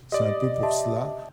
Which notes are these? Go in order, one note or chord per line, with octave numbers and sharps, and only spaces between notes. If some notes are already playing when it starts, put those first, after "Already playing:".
G4 D5 D#5
G4 E5 A5